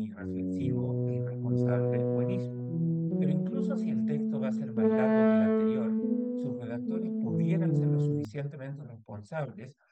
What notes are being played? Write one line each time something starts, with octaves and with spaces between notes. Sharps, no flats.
F#2
B2
B2
E3
F#3
A3
A3
A3
B3
A3
E3
D3